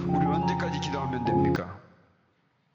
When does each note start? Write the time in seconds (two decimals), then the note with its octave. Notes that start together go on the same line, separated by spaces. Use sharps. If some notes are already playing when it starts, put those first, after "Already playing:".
Already playing: F2 C#3 F3
0.09 G5
0.25 G#5
0.43 A#5
1.25 F2 C#3 F3 G#5